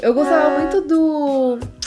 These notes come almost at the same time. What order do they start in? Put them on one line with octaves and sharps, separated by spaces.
F#4 C#4 C#5